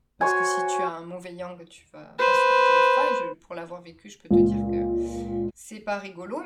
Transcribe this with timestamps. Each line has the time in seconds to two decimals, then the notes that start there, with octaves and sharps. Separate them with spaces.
0.21 F#4 C5 C#5 G#5
2.19 B4 C5
4.31 C#2 A#2